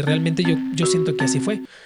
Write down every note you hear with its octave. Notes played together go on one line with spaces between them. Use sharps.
C4
C4
F#4
C4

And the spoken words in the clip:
realmente yo, yo siento que así fue.